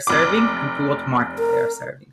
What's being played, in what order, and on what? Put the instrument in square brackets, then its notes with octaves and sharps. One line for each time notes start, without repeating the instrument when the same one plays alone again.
[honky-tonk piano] F1 D6
[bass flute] A#4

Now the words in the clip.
serving and to what market they are serving.